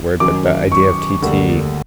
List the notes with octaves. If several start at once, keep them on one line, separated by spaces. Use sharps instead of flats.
F#2 D#3 F#3 D6
C#6
D2 D3 G3 A#3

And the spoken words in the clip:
word, but the idea of TT